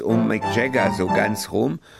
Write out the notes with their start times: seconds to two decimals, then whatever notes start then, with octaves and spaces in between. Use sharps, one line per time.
0.08 A2 F3 A3
0.40 G2 E3 G3 A5
0.74 A2 G3 A#5
1.06 G2 E3 G3 A5